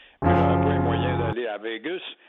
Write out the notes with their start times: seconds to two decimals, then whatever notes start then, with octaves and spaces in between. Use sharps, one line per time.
0.22 F#1 F#2 F3